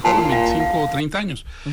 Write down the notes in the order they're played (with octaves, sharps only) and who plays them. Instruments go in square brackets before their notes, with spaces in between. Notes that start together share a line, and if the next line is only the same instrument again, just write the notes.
[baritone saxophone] A#2 [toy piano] A5
[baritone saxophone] A2
A#2
[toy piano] F5
F5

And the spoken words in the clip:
joven, 25 o 30 años.